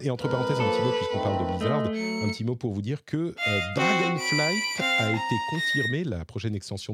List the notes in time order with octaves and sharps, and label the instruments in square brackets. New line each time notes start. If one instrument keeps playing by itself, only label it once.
[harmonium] F2 G#3 A#4 [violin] B4
[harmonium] F3 A#3 [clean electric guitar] A4
[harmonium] D#3 A3 C4
[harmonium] G#3 D#5 [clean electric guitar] A3
[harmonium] F#3 [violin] C#7
[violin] D#5 F5
C4 F#4
B5 D7
C4 F5
A#5
A#6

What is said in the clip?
Et entre parenthèses, un petit mot, puisqu'on parle de Blizzard, un petit mot pour vous dire que euh, Dragonflight a été confirmé, la prochaine extension